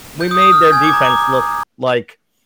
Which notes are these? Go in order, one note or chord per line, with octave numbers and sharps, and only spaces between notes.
G6
D#6
D#6
F6
G6
G#5 G#6
D6
A#5
D6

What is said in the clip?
We made their defense look like